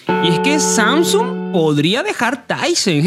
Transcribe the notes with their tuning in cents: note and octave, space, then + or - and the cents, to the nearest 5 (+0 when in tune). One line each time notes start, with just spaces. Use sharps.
F#3 -10 A4 +0